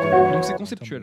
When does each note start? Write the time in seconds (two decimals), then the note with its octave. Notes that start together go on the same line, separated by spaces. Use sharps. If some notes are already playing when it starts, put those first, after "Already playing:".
Already playing: E3 C#5
0.12 F#4